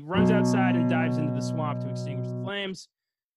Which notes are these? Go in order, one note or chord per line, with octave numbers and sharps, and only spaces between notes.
B2 F#3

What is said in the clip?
runs outside and dives into the swamp to extinguish the flames.